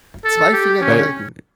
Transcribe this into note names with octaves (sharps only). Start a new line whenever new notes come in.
A4
G4
C#4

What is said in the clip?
Zwei Finger behalten.